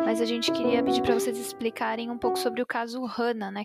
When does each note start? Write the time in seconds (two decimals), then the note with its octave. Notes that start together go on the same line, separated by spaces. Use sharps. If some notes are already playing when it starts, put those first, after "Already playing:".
Already playing: E4
0.48 E4
0.64 B3
0.67 C#4
0.87 F#4
1.07 G4
2.23 F#4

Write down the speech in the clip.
Mas a gente queria pedir para vocês explicarem um pouco sobre o caso Hanna, né,